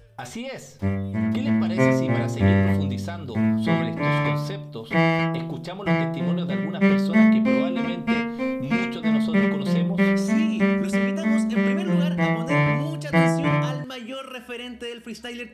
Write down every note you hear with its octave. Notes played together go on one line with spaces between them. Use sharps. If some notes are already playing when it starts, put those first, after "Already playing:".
G2
A2
A2
C3
A#2
G2
A2
E3
D3
E3
E3
F3
G3
G3
A3
C4
A#3
A#3
C4
A#3
A3
G3
F3
G3
A3
G3
G3
A3
G3
F3
E3
D3
E3
D3